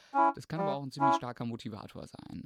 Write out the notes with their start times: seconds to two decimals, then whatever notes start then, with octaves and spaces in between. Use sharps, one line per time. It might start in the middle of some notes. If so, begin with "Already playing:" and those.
0.14 C#4 E4
0.57 G3
1.00 C#4 E4